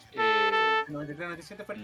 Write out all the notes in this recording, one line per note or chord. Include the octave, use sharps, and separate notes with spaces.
A4
A4